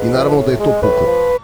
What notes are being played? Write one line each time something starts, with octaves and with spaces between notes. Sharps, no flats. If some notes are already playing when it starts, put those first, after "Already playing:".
Already playing: G#2 B4
F3
A2
G#3
A2 B4
F3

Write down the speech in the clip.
I naravno da je to puklo.